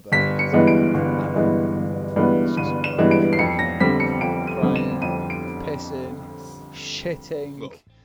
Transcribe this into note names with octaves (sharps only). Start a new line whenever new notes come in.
G1 B6
C#7
G2 E3 G#3 B3
D7
G1
G2 E3 G#3 B3
G1
G2 E3 G#3 B3
G1 D#7
E7
G2 E3 G#3 B3
D7
C7
F2 C#7
A#6
D3 G3 C4 B6
C#7
F2 D7
D#7
D3 G3 C4
E7
F2 D#7
D7